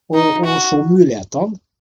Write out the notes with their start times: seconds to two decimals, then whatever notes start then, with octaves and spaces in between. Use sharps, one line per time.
0.15 D#4
0.45 F#4